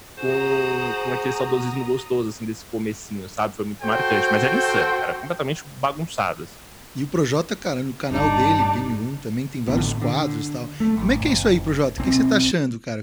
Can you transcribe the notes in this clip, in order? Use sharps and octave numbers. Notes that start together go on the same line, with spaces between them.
F#4 G#4 C5 A#5 D#6
F#4 A4 C5 G5
G1 G2 D4 D#4 A5
G#1 A2 D3 B3
D3
A3
A1
F#1
B1 C4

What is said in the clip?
com, com aquele saudosismo gostoso, assim, desse comecinho, sabe? Foi muito marcante, mas era insano, era completamente bagunçado, assim. E o Projota, cara, no canal dele, Game Room, também tem vários quadros e tal. Como é que é isso aí, Projota? O que você tá achando, cara?